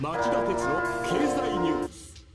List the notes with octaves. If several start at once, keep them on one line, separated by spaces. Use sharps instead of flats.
A#2 G3 A#3 E4
F4
E4
F4
D3 F3 C4
A#4 C5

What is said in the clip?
町田鉄の経済ニュース。